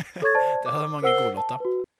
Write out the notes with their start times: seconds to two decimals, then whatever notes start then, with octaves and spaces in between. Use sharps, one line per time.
0.22 A4 C#5 C#6 G#6 A6
0.35 C5 D5 A5
0.66 D6
1.02 A#4 C5 F#5 E6 C7 G7
1.37 A5
1.60 F#4 B4